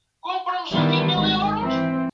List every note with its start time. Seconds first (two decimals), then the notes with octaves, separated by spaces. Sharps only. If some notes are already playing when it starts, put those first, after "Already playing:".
0.73 D#3 E3 G3 B3 D4 E4
1.16 G#1 D#3
1.60 E3 C4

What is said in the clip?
compra-nos aqui mil euros